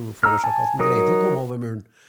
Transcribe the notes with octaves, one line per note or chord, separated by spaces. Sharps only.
D#4 A#5 E6 F6
G#5 A5
F#3 D#4 A#4 D#6